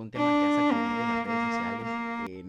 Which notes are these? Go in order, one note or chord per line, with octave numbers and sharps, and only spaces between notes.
D4
A#3
A#3
A#3